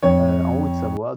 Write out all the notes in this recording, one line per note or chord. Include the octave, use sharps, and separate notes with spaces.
F2 C#5